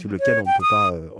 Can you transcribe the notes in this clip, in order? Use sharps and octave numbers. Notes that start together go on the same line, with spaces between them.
C#5
G5
D#6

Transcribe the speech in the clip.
sur lequel on ne peut pas, euh,